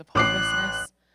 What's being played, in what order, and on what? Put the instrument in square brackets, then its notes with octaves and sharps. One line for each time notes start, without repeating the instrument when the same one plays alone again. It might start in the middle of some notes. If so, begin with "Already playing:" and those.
[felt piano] A1 D6 C7 [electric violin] F#6